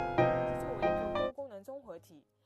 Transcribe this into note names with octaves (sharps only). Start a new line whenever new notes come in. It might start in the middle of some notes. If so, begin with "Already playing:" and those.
Already playing: C3 F3 B3 F5 G#5
C3 F3 B3 D#5 G5
G#2 F3 C4 F4 D#5 G5
D5